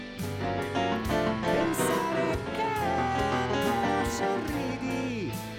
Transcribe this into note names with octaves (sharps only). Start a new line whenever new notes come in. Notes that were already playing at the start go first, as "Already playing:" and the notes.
C#3
F#3 A#3 C#4 F4
C#3
F#3 A#3 C#4 F4
A2
F3 A3 D4
A2
F3 A3 D4
C2
C3 D#3 F#3 B3
C2
C3 D#3 F#3 B3
C#3
F3 A3 C#4
C#3
F3 A3 C#4
B2
G#3 C#4
B2
G#3 C#4
A#2
G3 A#3 D4
A#2
G3 A#3 D4
A#2
F3 A#3 C#4
A#2
F3 A#3 C#4